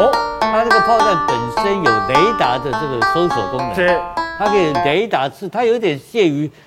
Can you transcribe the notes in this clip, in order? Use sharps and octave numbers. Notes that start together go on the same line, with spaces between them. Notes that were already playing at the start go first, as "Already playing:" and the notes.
Already playing: D4
A#4
A3
G4
D4
A#4
A3
G4
D4
A#4
A3
G4
C#4
F3
F3
E4
C#4
F3